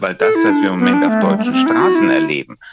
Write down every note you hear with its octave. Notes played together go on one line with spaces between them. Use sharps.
A4
E4
D4
B3
D4
A3
G3
A3
B3
C4
E4
F#4
E4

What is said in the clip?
weil das, was wir im Moment auf deutschen Straßen erleben,